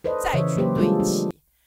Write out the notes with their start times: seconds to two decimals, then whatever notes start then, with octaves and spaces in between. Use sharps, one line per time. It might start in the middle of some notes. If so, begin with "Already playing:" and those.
0.04 A4 B4 C5 D5 D#5
0.33 C#3 E3 C#5 D#5 E5
0.56 F#3 A#3 G4 B4 C5
0.76 G3 G#3 D4 F4 G#4 A4
1.00 D4